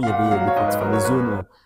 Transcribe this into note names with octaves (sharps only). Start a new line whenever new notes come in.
F5
A#2 F#5
F#5
F#3 F5
C#5
G#2 D#5
B4
F#3 A#4
C#5
F#2 B4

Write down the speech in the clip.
il y avait des, enfin, des zones